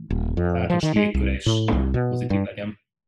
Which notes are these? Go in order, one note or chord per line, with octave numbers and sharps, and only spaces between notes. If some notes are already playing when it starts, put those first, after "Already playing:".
D#1
F2
F3
D#3
G#3
C2
A2
C2
B2
G2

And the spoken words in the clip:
az általános légköre is pozitív legyen.